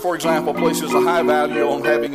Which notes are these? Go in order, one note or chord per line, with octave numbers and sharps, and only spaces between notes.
F3 B3 D4 F4
F3 B3 D4 F4
B3 D4 F#4
B3 D4 F#4
A#3 F4 A#4 D5
A#3 F4 A#4 D5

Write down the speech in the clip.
for example, places a high value on having